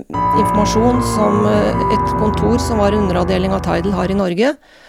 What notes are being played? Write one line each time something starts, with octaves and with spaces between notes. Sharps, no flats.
A#1 B5
A#1
A#1
A#2
A#2 C6
A#1
C#6
A#2
A#1
C3 B5
E2
E2
E3
C3
E3